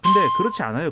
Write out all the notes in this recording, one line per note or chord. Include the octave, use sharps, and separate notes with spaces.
C6